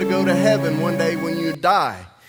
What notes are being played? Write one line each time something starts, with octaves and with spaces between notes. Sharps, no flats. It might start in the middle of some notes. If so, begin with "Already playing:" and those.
Already playing: C#3 G3 C#4 A4
C#5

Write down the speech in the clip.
to go to heaven one day when you die.